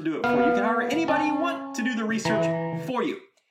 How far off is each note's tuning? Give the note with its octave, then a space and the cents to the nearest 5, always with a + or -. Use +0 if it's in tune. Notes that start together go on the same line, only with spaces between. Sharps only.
B3 -25 F5 +0
C#4 -25 A5 +0
E3 +0 A#5 +0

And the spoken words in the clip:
do it for you. You can hire anybody you want to do the research for you.